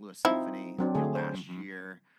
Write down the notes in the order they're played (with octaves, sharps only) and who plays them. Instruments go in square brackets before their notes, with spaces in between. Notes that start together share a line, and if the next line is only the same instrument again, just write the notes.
[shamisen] F3 E4 [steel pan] C4 D#4
[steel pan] F#3 C4 D4
D3 A3 G#4
C5